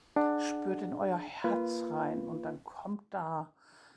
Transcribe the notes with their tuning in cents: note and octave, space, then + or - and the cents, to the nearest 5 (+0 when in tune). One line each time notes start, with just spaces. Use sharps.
D4 +15 G#4 +30 F#5 +0
A#3 +0 F4 -25 B4 +0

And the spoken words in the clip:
Spürt in euer Herz rein und dann kommt da